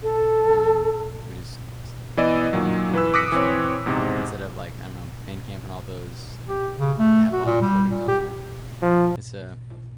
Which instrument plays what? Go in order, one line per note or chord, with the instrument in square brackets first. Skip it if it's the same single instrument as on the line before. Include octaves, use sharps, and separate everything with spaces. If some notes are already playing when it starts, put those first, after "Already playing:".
[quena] A4
[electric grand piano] E3 B3 D5 D#5 E6
A#2 D#3 F#3
E3 B4 E6
D6 D#6 F#6 A#6 B6 C#7
E3 C4 C#5
E2 G#2 C3
[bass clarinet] G4
C#3
A3
F#4
A#2
G3
A#2
G4
[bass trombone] F3